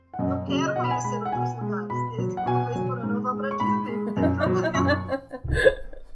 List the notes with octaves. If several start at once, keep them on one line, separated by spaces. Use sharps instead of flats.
F#5
F#2 D#5
C#3 F#3
D#5
B2 F#5
B5
G#5
G#3 B5
F#5
B2 G#5
G#3
B2 B5
F#3
F#5
B2 G#5
F#3
G#2
G#3
C#6
G#2 B5
G#3
F#2
F#3
F#2 C#6